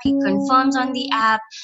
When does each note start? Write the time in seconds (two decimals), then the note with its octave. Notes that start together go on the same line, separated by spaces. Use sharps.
0.05 C#4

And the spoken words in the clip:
He confirms on the app